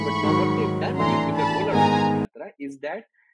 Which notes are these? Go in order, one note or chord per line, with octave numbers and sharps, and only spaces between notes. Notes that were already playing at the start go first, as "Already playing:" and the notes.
Already playing: G#2 E3 A3 B5 C#6
G#2 D#3 F#3
A2 E3 A3 D4 A#5 C6
A5 B5
G#2 D#3 G#3 B3 D#4 G#5 A#5